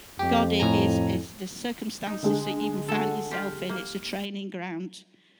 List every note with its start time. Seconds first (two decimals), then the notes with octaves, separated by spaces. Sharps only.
0.19 F2 G4
0.60 A2 G#5 A#5
2.07 D#4
2.23 D3 G#3 G#4
2.88 F#4 A4
3.31 F4 G4
3.69 A#3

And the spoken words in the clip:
God is, is the circumstances that you even find yourself in, it's a training ground.